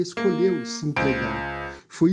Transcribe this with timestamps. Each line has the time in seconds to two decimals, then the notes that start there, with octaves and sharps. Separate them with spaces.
0.17 A#3
0.96 C#2 C5 D7